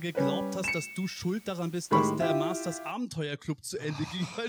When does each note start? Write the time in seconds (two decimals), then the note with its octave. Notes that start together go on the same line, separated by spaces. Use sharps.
0.15 G3 C#4 B4
0.64 C#7 E7
1.91 A2 D#3 G#3 G4 B5 C#6
2.20 E4 F4 G4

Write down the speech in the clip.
geglaubt hast, dass du schuld daran bist, dass der Masters Abenteuerclub zu Ende ging, weil